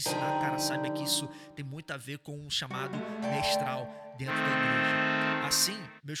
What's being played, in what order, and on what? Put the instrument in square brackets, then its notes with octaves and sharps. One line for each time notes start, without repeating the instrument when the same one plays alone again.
[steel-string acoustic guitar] D3 F3 G3 D#4 G5 A#5
[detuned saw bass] G3 [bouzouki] F#4
[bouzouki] G#3 [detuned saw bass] A3
[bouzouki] D3 G5 A5
[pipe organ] D#3 A3 C4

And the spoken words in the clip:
ensinar, cara, saiba que isso tem muito a ver com um chamado mestral dentro da igreja. Assim, meus